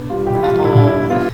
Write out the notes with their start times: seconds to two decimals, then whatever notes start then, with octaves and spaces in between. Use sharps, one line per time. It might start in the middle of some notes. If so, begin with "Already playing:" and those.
Already playing: B3 D4
0.10 G3 F4
0.27 G4
0.35 E4
0.43 G3 F4
0.65 E4
0.77 D4
0.87 E4
1.10 B3 F4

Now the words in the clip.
然后